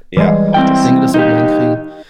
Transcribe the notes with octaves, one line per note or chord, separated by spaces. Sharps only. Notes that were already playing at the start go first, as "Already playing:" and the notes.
E3 G3 G#3
C4 E4 G5
D#4 G4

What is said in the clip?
Ja, mach das. Ich denke, das sollten wir hinkriegen.